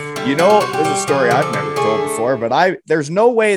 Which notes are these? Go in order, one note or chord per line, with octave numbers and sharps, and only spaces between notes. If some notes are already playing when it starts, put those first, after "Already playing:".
Already playing: D3
G3 E4
G3 F#4
F4
G3 F#4
G4
G3
F3 G#4
D3
A4
D3
A3 G#4